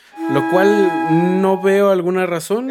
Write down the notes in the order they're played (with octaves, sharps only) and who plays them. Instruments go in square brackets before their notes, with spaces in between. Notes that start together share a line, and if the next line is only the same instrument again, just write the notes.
[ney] E4 [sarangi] G#5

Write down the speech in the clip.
Lo cual no veo alguna razón.